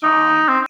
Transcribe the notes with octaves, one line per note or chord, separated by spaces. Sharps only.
D#4
C4